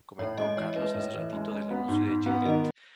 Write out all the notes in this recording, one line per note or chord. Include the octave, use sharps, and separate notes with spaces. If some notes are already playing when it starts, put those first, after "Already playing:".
A2 C#5
G#3 D#5
E3 C#5
G#3 B4
A2 B4
E3
G#3
G#3
B3
G#2
G#2
B3
D#3 D#5